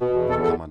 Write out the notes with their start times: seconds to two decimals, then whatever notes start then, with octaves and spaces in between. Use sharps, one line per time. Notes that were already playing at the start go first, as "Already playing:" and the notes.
Already playing: B2
0.09 E2
0.29 E2 A4
0.44 A4